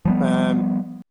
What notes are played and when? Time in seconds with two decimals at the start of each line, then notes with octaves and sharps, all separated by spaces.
0.05 F3 G3 B3